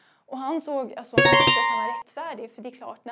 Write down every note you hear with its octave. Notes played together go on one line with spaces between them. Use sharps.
C#5
A#5
C6
D6
A#5